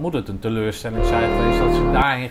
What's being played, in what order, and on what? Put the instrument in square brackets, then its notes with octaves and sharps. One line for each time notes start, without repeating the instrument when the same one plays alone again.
[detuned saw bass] D#1 [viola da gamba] F4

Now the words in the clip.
moet het een teleurstelling zijn geweest dat ze daarheen